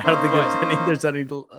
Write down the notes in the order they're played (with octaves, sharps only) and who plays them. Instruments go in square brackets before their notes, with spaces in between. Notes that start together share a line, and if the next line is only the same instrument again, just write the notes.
[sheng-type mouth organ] A#3 C#4 D#4 C5